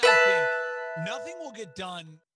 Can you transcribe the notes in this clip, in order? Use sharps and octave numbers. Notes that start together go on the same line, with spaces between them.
B4 E5 A5